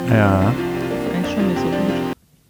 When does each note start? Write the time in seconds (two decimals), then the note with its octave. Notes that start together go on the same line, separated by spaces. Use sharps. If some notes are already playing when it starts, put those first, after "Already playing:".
Already playing: F3 C4
0.08 C3
0.25 F3 D4
0.41 C2
0.58 F3 F4
0.74 C3
0.82 F4
0.91 A#3 D4
1.07 A#3
1.24 F2 D4
1.39 C3 F4
1.56 C3 C4
1.72 F3 D4
1.89 C3 F4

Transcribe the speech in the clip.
Ja. Das ist eigentlich schon nicht so gut.